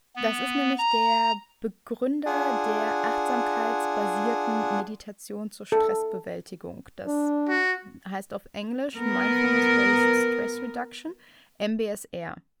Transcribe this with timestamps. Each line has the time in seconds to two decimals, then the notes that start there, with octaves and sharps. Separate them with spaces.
0.16 B3
0.78 A#5
2.26 D4 F4 G#4 F#5 G#5
5.72 A4
7.07 D4
7.49 F#4
8.96 B3 A#4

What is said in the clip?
Das ist nämlich der Begründer der achtsamkeitsbasierten Meditation zur Stressbewältigung. Das heißt auf Englisch Mindfulness-Based Stress Reduction, MBSR.